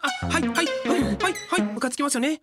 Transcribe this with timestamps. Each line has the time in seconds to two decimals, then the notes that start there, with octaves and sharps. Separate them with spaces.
0.07 F#5
0.22 F2
0.43 A#3
0.55 F#6
0.66 C5
0.85 A#3
1.01 C#2
1.20 G#4
1.35 B6
1.58 G#3